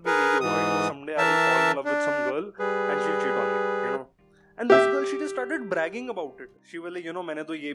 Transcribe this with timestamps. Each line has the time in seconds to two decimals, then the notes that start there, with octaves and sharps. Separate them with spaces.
0.06 G#4 A#4 B4
0.41 G#2 E3 D#6
1.18 E3 A#4 E5 A5
1.85 D4
2.59 G3 G#4 B4
4.70 G4 E5